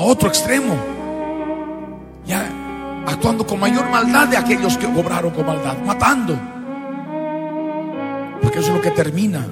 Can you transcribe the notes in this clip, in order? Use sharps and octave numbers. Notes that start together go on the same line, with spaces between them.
D#4
C#4
D#4
C#4
B3
B3
C#4
B3
B3
C#4
D#4
D#4
C#4
G#4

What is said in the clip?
otro extremo, ya actuando con mayor maldad de aquellos que obraron con maldad, matando. Porque eso es lo que termina